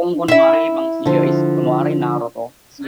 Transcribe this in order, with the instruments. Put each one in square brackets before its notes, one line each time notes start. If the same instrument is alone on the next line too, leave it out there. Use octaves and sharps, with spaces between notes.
[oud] E4 E5
[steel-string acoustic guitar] D3 F3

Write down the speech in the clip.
kung kunwari ibang series, kunwari Naruto, tapos Ay,